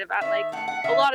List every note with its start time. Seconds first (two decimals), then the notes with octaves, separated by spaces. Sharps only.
0.21 D#3 E5
0.52 A3 F#5
0.68 F#5
0.84 D#3 E5